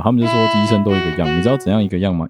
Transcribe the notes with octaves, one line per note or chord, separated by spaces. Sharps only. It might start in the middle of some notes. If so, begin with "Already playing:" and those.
E4
F#4
F#4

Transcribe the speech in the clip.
他们就说医生都一个样，你知道怎样一个样吗？